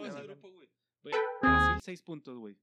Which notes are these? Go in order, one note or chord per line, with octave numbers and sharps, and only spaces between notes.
A4 B4 G5
D#2 C4 G#4